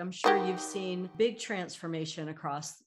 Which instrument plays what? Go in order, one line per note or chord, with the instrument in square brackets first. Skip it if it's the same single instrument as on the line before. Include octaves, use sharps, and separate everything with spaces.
[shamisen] D#3 F#4 G4